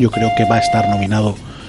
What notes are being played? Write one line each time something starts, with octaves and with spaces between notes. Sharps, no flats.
F5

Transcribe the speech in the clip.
Yo creo que va a estar nominado